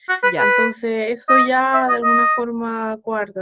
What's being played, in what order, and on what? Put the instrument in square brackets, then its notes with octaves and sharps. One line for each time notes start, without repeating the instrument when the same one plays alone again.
[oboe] F#4
B4
B4
D#5
E5
D#5
D#5